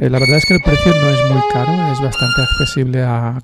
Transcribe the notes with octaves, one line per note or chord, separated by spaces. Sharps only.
C#7
D5
G#4
F6